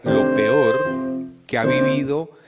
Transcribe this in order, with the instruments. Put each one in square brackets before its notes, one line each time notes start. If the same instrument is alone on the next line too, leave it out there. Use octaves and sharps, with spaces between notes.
[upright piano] C3 D#3 A3 D4 G4 [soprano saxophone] C5
[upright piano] C3 F3 C4
[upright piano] C3 D#3 A#3 D4 F4 [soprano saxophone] C5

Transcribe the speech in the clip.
lo peor que ha vivido